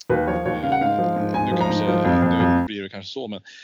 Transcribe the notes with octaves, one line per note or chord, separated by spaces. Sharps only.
D#2 B4
F3 C#5
D#2 C#5
C#3 F5
F#5
G#2 F5
F3
G#2
G#2 G#5
F3
A#5
G#2
F3
F2
F2
F2